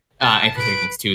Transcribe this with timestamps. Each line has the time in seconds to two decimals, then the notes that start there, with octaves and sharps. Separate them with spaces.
0.20 A5
0.57 B4 D7